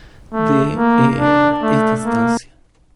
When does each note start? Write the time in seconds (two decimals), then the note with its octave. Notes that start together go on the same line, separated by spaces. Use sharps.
0.33 A3
0.77 A#3
1.20 D4
1.63 A3
2.06 A#3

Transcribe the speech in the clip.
de eh, esta instancia